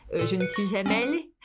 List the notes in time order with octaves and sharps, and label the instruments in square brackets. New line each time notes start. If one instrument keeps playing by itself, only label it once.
[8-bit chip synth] A#2 A4
B4 C#7
C#6 A#6
G3 C4 C#4
B4